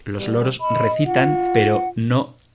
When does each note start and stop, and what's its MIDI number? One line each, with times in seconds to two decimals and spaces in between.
0.17 0.48 47
0.17 0.48 52
0.17 0.48 55
0.61 1.04 75
0.61 0.91 83
1.06 1.95 65
1.06 1.89 78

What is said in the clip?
Los loros recitan, pero no